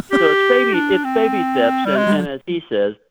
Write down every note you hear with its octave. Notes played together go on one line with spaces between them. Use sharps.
G4
D4
C4
G3
G#3